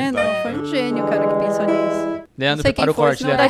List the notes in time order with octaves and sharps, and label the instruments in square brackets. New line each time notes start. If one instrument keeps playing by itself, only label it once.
[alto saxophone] D#5
D3
[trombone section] E3 G3 G#3
[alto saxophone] E4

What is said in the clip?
né? Verdade, Não, foi é. um gênio, cara, que pensou É. nisso. Leandro, prepara o corte, Leandro.